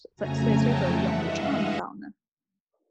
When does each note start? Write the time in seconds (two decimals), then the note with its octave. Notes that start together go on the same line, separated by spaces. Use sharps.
0.16 F2 C#3 F#3 A3 G#5 A#5
0.52 G5 A5
0.88 G2 E3 G#3 E5 F#5
1.24 D#5 F5